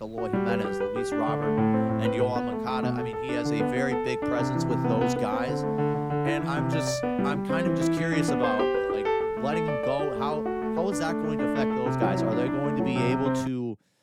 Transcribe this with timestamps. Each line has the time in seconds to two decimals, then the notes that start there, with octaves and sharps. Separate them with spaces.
0.18 F#4
0.33 G3
0.49 B4
0.65 G4
0.80 B4
0.96 G4
1.12 D4
1.27 D3
1.42 A3
1.57 A2
1.74 C4
1.89 A2
2.05 B4
2.20 B4
2.36 B3
2.52 A3
2.67 A3
2.83 B2
2.98 A4
3.13 A4
3.29 D4
3.45 D3
3.60 B3
3.76 B3
3.91 A4
4.07 A4
4.22 D4
4.38 C3
4.54 E3
4.70 C3
4.84 B3
5.01 B3
5.16 B3
5.32 C4
5.47 D3
5.63 A3
5.78 D3
5.94 D3
6.10 D3
6.26 E4
6.41 E3
6.56 C3
6.73 D5
6.87 D5
7.03 B3
7.19 G3
7.34 G3
7.49 C4
7.66 E3
7.81 E4
7.97 E3
8.12 D4
8.28 B3
8.43 C5
8.59 G4
8.75 B4
8.90 G4
9.05 A4
9.20 A4
9.37 A3
9.53 A4
9.68 D5
9.83 D5
9.99 G4
10.15 A3
10.30 A3
10.46 F#4
10.62 A3
10.76 B4
10.92 D4
11.08 A3
11.24 A3
11.39 D4
11.55 A3
11.70 A4
11.86 C3
12.02 F#3
12.17 E4
12.33 D4
12.48 D4
12.64 A3
12.79 F#3
12.95 C3
13.10 C3
13.26 C4